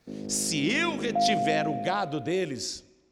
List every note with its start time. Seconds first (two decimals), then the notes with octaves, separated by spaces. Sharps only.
0.07 G#1
1.15 F5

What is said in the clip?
Se eu retiver o gado deles,